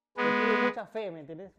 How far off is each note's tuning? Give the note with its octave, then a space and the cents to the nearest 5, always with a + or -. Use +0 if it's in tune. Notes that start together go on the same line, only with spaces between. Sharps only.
G#3 +0 B3 -10